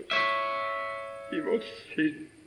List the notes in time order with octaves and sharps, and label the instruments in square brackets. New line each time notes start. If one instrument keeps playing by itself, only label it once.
[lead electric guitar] C#5 E5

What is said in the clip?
oss i vårt sinn,